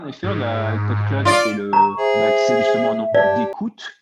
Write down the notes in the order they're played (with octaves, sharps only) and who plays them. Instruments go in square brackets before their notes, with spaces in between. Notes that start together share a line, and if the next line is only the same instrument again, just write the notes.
[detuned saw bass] G#2
[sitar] F4 D5
[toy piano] A#5 [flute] C#6
[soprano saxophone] G#4 [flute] C5 [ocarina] E5
[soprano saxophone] G4 [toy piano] D5 [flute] A5